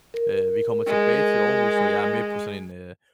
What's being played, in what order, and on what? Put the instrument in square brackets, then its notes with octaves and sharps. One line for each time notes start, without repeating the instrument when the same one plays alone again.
[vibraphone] A#4
[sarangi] G#3